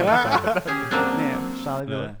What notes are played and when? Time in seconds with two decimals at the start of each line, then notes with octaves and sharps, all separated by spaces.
0.07 A4
0.67 C#4 G4 G#4
0.91 F#3 A#3 C4 D4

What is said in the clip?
stvarno. ne, šali bilo.